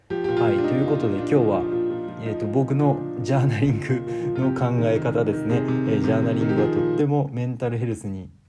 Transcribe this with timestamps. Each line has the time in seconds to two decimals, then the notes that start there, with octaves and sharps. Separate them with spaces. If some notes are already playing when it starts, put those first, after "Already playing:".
0.10 F3 G4
0.24 A#2 G4
0.37 F4
0.46 F3
0.58 D4
0.64 F3 D#4
0.82 A#2
1.00 A#2
1.17 A#2 D4
1.36 F3
1.54 F3
1.72 A#2
1.90 A#2
2.08 F3
2.25 F3 D#4
2.44 F3
2.62 F3
2.79 A#2 D4
2.98 F3
3.16 A#2
3.34 F3
3.53 A#2
3.70 A#2
3.89 A#2
4.07 A#2
4.24 F3
4.35 F4
4.42 C3 G4
4.60 C3
4.78 D#3
4.96 D#3
5.14 D#3
5.33 D#3
5.50 C3 G#4
5.68 C3
5.86 D#3
6.04 C3
6.22 D#3
6.41 D#3
6.49 G4
6.58 F3 G#4
6.76 A#2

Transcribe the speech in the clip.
はいということで今日はえーと、僕のジャーナリングの考え方ですね、えー、ジャーナリングはとってもメンタルヘルスに